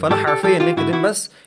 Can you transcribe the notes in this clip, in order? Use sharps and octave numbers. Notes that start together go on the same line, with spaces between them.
G#2 G4 A4
G4 A4
F3 G4 A4
F4 G4
G#2 E4 F#4
E4 F#4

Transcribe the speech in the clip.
فأنا حرفيا LinkedIn بس